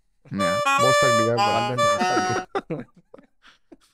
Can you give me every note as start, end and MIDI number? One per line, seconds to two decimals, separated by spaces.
0.40 0.63 74
0.65 0.77 61
0.79 1.27 74
1.38 1.67 56
1.78 1.94 74
2.00 2.38 54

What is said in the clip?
Ναι. Μόνο στα αγγλικά έβαλε. Βάλτε ένα στα αγγλικά.